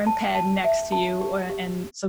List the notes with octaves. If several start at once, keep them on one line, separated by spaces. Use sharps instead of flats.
A5
A5
E5
A5
G4
G4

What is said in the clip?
and pen next to you, or, and so